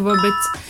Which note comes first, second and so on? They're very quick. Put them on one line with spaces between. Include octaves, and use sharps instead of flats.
E6 A6 B5